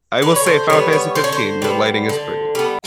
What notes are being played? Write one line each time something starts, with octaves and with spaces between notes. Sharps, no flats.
D3 B4
C#5
C5
G3 B3 C#5
C#5
D3 C5
C#5
C5
G3 B3
D3
G3 B3